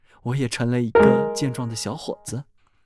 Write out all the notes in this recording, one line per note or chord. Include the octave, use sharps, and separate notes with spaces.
G#3 A#4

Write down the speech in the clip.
我也成了一个健壮的小伙子。